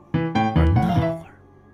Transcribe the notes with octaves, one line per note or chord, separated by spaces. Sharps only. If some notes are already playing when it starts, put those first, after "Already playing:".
E3
A2 G5
E3
A2 F#5
F5
E3
E5